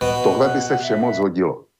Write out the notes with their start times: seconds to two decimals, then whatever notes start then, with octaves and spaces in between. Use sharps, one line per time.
0.01 B2 B3 B4
0.42 F#5
0.62 F#5
0.83 E5